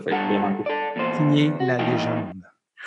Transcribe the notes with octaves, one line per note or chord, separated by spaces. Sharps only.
G3 D4 G4 A4 F#5
A4 D5
E2 A#2 C5
E2
F#4
E2 E3 A#3 D#4 D#5 G5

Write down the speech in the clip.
Fait que vraiment cool. Signé la légende.